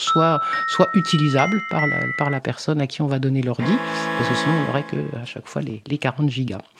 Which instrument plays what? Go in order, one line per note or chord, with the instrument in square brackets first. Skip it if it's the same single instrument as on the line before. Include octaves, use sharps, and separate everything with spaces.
[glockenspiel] E6
A#6
F#7
C7
B6
[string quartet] E3 A3 C#4 C5 G#6